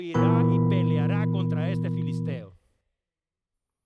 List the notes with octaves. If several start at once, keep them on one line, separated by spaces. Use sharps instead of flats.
A#2 E3 B3 A#4 B5